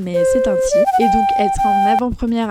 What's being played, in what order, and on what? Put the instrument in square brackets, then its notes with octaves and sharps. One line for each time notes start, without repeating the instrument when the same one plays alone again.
[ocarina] C5
D5
G5
F#5
G5
G5